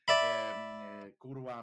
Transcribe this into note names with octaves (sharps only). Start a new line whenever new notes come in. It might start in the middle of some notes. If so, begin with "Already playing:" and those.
D5 E5 B5